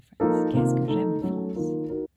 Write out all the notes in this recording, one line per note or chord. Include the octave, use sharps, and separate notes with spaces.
F3 A#3 D#4 A4
C3 D#3 A#3 F4
A3 D#4 A4
F#3 A3 C#4 A4
D#3 A#3 F4 A#4
D#4 F#4 A#4